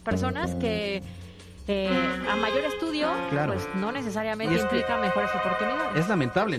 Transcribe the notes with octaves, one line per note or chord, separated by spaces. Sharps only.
F#2
F2
F#3 C4
G#4 C5
F3 C#4
D3
C5 D#5 F#5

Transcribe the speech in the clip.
personas que eh, a mayor estudio, Claro. pues no necesariamente implica mejores oportunidades. Es lamentable,